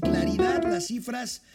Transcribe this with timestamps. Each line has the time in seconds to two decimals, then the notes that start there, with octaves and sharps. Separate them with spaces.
0.02 D#2 D3 F3 A3 C4 E4
0.39 F#4
0.48 F4
0.56 E4
0.65 F4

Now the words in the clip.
claridad las cifras